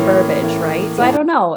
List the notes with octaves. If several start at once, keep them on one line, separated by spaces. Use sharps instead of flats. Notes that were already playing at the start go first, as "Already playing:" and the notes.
Already playing: A2 E3 A#3 C#4
A2 E3 A#3 C#4
A2 E3